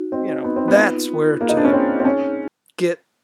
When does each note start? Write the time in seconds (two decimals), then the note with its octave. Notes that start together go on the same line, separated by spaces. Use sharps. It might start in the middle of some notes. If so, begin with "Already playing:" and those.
Already playing: D#4 F#4
0.12 C4 D#5
0.44 B3 D#4
0.56 C4
0.68 B3
0.76 F4
1.08 F4
1.41 A#3 G#4
1.49 D#4
1.57 D4
1.65 C#4
1.73 C4 G#4
2.00 C4
2.05 C#4 D#4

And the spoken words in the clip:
you know that's where to get